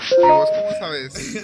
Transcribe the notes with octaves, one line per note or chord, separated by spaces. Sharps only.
C5
F4
A#5
D#5